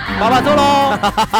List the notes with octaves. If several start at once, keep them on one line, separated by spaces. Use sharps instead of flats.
G2
G3
C3
F2
G#2